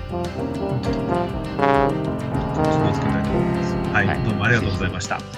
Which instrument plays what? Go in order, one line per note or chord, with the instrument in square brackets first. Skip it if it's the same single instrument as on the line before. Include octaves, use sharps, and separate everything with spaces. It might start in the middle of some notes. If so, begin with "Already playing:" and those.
[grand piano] C2 [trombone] F3
[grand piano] C3 D#3 A#3 C#4
[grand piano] C2 [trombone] G3
[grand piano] C3 D#3 A#3 C#4
[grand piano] C2 [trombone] F3
[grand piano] C3 D#3
[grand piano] C2 [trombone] C#3
[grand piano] C3 D#3
F1
D#2 C#3
[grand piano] F1 [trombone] D#3
[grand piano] D#2 C#3
C#2
C3 F3